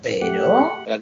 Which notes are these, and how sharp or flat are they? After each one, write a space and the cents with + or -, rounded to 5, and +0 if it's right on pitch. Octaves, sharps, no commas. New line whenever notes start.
A3 -10 G4 -10 F#5 +0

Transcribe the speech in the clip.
pero. ¿Pero